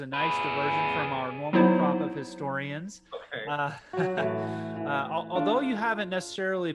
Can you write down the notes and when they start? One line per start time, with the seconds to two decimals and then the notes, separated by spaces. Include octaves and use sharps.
0.13 G#4 B4
1.53 F#3 B3 D#4 E4 C5
3.93 F#3 F#4
4.18 A2 E3 A3
4.76 E3
5.35 D4 F4 A4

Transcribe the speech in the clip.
a nice diversion from our normal crop of historians. Okay. Uh, uh, although you haven't necessarily